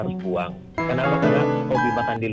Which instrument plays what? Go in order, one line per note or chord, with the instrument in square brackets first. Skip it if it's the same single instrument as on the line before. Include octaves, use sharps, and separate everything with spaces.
[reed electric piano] F#3
[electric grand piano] E3 C7 [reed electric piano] E4
[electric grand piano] E3 C#4 [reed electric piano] G#4 C#5 F5
[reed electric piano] C3 D#3 A3 [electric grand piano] D4 A4 B4
[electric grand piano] G#5 B5 G6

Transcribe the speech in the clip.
harus buang. Kenapa? Karena hobi makan di